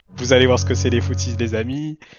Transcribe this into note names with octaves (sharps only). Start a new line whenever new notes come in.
F#2 C#3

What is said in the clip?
vous allez voir ce que c'est les footies, les amis.